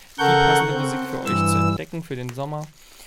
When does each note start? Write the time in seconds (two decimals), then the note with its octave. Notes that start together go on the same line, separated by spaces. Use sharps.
0.19 C#3 A4 A#4 F#5 C#6 G6
0.72 C4
1.25 G2 E3 E6